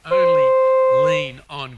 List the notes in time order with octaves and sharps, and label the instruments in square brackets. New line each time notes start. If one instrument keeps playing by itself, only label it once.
[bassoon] C5